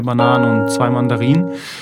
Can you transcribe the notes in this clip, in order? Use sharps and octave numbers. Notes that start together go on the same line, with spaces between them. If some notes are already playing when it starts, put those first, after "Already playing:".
C#4 A#4 F6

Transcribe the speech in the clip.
Bananen und zwei Mandarinen?